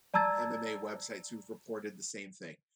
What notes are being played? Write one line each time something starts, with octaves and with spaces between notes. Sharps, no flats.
D5 A5 A#5 E6 G#6 A6